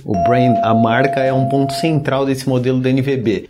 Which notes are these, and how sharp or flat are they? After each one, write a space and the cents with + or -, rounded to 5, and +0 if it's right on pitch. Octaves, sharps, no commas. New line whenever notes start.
F5 -35